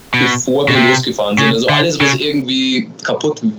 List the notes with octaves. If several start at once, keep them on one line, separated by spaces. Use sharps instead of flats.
B2
B2
C3
C#3
D3
C#3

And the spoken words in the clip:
bevor wir losgefahren sind. Also alles, was irgendwie kaputt